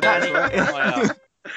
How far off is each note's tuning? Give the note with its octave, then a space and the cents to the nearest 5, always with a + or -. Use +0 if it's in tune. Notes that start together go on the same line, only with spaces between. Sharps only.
C5 +25